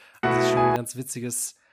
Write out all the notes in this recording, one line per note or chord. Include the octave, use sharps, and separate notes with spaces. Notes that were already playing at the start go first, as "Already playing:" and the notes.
B2 A3 E4 F#4 F#5
G#4 G#5